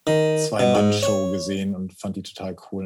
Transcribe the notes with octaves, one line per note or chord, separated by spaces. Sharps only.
D#3
B2
G#2
C#5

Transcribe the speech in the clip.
Zwei-Mann-Show gesehen und fand die total cool.